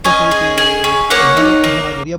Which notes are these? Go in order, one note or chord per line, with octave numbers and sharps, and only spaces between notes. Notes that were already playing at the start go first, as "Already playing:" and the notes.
C#4 D#5 G#5
G#4
G#4
C#4
A#3 C#5 F#5
D#4
A#3